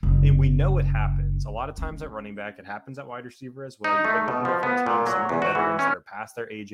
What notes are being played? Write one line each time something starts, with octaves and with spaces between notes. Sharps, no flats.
F#1
C#4
D#4
A3
B2
F3
B3
A#2
F#3
E2
F#4
E3
C#4